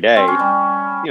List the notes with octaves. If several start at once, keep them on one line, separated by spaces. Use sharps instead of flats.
C4
C#4
G3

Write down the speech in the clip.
day. You